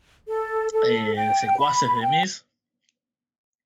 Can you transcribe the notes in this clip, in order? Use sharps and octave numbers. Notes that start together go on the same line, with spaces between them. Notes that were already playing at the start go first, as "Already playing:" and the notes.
A4
A4
G5
B5
G5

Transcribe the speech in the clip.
eh, secuaces de Miss